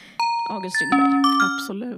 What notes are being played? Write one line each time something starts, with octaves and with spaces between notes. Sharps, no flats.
A#5
A6
C#4
D6
F6